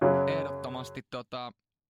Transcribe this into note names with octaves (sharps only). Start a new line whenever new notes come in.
F#2 C#3 F#3